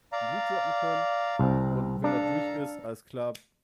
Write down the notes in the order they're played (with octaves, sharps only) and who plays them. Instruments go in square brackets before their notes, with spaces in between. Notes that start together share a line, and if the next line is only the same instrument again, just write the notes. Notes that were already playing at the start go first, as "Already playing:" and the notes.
[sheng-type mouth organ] D5 F5 A#5
[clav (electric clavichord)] C2 C4
[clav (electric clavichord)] D4 [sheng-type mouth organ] A4 F5 A#5